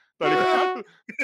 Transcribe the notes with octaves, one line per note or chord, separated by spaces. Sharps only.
F#4